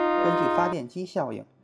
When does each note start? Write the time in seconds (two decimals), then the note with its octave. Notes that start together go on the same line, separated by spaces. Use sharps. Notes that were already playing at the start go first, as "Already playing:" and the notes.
Already playing: D#4 F4
0.13 E3 G3
0.39 G#2